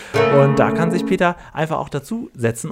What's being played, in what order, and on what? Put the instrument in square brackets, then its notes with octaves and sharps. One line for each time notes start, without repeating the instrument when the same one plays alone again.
[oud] C#3 A3 A#3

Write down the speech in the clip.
Und da kann sich Peter einfach auch dazu setzen.